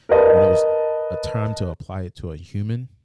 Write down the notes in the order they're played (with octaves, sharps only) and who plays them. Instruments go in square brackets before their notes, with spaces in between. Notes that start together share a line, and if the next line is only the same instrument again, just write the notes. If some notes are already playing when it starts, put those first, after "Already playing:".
[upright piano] A#4 B4 D#5 A5